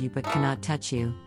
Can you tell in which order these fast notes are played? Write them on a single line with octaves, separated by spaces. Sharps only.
D#4 A3 A#3 E3